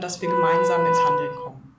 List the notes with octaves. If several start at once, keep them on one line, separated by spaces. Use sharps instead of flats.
B4